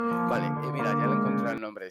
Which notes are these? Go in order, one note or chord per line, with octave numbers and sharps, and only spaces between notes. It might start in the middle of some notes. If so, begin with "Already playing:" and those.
Already playing: A#3
F3
D3
D3
D3 A#3
G#3
C#3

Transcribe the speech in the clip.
Vale, eh, mira, ya le encontré el nombre.